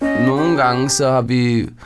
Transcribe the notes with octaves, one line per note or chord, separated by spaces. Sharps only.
C#4 D#5
G4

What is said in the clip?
nogle gange så har vi,